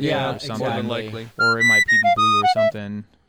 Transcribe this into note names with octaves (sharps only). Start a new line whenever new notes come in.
F6
B6
A#6
F5
D#6
F#5
E5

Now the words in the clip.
Yeah, or something. Exactly. likely. Or NYPD Blue or something.